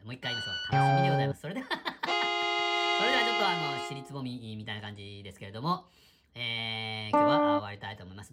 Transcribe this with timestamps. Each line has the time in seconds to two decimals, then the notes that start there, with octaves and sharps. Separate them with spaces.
0.24 F#6
0.73 C#3 G5
2.06 F4 G#4
7.13 D4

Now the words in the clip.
もう一回言いましょう。楽しみでございます。それではそれではちょっとあの、尻つぼみみたいな感じですけれども、えー、今日は終わりたいと思います。